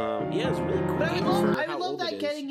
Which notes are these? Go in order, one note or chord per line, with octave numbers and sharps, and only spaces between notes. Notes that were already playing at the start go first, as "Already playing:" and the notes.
Already playing: D5 F5
D#3 F#3
F2
D#3 F#3
F1
F2 F3 G#3